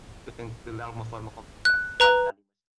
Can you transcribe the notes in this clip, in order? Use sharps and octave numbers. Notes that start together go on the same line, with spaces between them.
F#6
B4 A#5 F#6